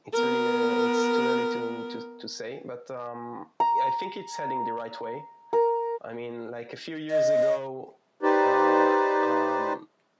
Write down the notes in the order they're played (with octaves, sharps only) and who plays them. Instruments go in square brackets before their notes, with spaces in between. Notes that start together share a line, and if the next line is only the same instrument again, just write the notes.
[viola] B3 A#4
[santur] A#5
A#4
[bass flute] D#5
[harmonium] D#4 G4 B4 C5 D5